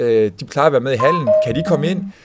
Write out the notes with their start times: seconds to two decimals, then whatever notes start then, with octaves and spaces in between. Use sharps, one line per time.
1.00 C6
1.27 D#5
1.67 G3